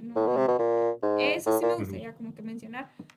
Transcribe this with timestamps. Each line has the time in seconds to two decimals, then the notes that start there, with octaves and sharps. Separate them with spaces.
0.16 A2
0.27 B2
0.37 C3
0.48 B2
0.59 A#2
1.03 G#2
1.47 A2
1.62 A#2